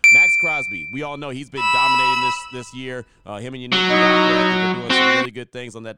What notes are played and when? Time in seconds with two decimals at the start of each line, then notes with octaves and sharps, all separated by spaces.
0.04 D7
1.58 B5 E6
3.72 F#3
3.90 D#4 E4 D#5
4.90 C4 F#4